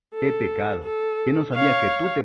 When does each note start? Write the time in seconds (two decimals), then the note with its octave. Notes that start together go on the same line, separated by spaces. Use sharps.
0.14 A4
0.84 A4
1.54 C#5 F5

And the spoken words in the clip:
He pecado, que no sabía que tú te